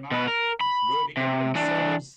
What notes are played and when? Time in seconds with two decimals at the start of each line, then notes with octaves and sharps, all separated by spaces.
0.11 B2 B4
0.28 A#4
0.61 B5
1.17 C3
1.55 E3 D4